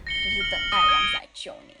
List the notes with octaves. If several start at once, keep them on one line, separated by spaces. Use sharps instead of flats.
A#6 C#7 G7
F6 F#7
D#6 A#6 D#7 G7
G#6 D7